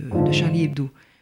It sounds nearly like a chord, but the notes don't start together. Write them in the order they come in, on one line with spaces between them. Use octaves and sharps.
G#2 F3 D3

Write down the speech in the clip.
Charlie Hebdo.